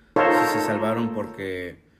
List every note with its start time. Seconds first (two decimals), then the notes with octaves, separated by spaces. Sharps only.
0.16 D#4 F4 A4 A#4 C5 C#5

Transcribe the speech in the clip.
sí se salvaron porque